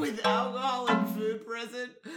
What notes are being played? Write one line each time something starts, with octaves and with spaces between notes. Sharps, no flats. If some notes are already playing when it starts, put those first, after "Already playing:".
G3 B4 G#5 A5 C6 D6
F#3 G#3 A3 C4 B5 C6